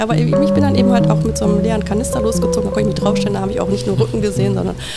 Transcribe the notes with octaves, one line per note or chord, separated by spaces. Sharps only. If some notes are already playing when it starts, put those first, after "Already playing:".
D#3
G3 C#5
G2
G3
D#3
D2
F3
D2
D2
D2 C5
F3
B4
D2
C5
D3
G3 B4
B2
C2
B2
B2
C2
B2
C2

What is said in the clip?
Aber ich bin dann eben halt auch mit so einem leeren Kanister losgezogen, da konnte ich mich draufstellen, da habe ich auch nicht nur Rücken gesehen, sondern